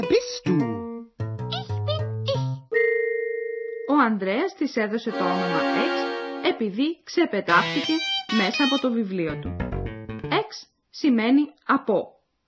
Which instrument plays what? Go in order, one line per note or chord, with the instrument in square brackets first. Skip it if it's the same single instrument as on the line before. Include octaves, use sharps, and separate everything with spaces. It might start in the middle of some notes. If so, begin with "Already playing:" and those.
[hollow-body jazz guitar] B4
D3
A#3
A2
B1
G#2
A2
C3
[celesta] A4 A#4 A#6 C7
[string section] C#4 F4 G4 A#4
[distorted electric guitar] E3
G5
F#4
D#5
[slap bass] D3
F2
B1
F#1
A2
A2
D3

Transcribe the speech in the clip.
Äh, Wer bist du? ich bin ich. Ο Ανδρέας της έδωσε το όνομα X επειδή ξεπετάχτηκε μέσα από το βιβλίο του. X σημαίνει από.